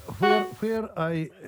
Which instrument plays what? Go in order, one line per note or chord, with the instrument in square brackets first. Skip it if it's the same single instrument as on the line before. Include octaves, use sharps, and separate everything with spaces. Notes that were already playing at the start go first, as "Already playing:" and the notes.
[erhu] F#4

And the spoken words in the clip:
where where I